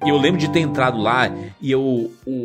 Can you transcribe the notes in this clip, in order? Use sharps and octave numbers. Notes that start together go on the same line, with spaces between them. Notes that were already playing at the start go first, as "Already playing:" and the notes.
G2 G5
D3
G2
D3
D3
F3
G2